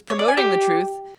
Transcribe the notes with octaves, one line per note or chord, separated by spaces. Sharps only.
C#5
D5
G#5
G4